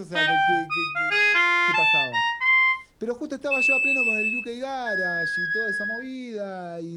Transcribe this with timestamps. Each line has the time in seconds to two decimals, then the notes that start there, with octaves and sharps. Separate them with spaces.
0.15 D#4
0.27 G5
0.70 D#6
0.95 F5
1.11 G#4
1.34 F4
1.74 A5
2.12 A#5
2.41 C6
3.51 E7
4.86 G#6